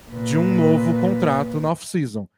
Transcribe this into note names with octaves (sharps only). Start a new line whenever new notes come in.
A#2 B4